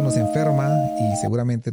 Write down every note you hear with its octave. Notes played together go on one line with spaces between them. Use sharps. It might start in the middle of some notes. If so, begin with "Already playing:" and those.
Already playing: A3 D#4 D#5
F5
D#5
F5
G5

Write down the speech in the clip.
nos enferma y seguramente